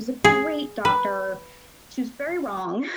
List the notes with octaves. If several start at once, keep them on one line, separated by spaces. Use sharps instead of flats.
G#4
B4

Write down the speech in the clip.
was a great doctor. She was very wrong.